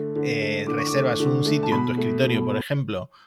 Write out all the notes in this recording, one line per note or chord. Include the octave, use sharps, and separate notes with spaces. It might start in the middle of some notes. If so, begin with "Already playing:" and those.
Already playing: D3 A3
D3
A3
D3 D6
C#6
D6
A3
D3
A3
A5
B2 B5
A3
B2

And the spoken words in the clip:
eh, reservas un sitio en tu escritorio, por ejemplo,